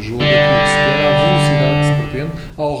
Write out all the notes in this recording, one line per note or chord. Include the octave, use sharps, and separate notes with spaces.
D3 G3 D5